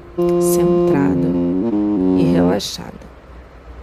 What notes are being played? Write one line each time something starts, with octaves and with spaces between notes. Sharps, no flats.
F3
F#2
F2
F2
F#2
A#2
G#2
F#2
F2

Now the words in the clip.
centrada e relaxada,